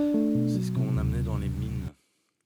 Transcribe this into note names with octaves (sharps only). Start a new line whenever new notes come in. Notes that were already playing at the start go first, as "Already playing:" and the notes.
Already playing: D4
A3
B2
F#3
C3
D2